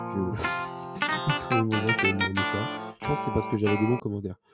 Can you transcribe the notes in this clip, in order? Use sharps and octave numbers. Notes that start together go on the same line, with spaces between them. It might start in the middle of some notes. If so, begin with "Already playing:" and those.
Already playing: A#2 F3
C3 F3 F4
D4
C3 F3 D#4
D4
C4
A2 F3 D4
A#4
G4
A4
A#4
A2 F3 D4
A2 G3
A2 G3 D4